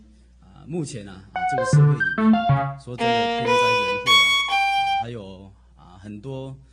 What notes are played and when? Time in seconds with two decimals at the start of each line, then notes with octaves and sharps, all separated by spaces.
1.36 F#5
1.58 C5
1.73 D3
2.00 G6
2.18 A3
2.33 F5
2.49 C#3
2.99 A#3
3.47 B4
4.06 C#6
4.50 G5